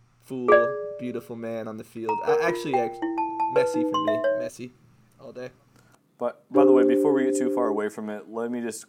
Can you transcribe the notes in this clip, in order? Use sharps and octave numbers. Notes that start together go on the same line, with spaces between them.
G#4 D5
A#5
A#4
F4
G5
E4
A5
A5
B4
D#4
C6
E5
C#5
D4 G4 C5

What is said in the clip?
fool, beautiful man on the field. I, actually, ex- Messi for me, Messi, all day. But by the way, before we get too far away from it, let me just